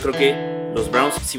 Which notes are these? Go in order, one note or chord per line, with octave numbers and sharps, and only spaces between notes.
D3 E3
D4 E4 F4 C5